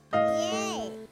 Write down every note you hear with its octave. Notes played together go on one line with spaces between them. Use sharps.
A2 D#5 F5
A3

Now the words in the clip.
イエーイ。